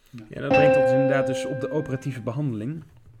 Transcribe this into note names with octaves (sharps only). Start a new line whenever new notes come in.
C4 E7